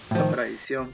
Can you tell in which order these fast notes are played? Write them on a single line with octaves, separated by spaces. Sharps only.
A2 F3 D#3